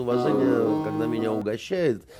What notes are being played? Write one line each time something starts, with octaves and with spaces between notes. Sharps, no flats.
B2
G#2
F#2
G#2
D#3
B2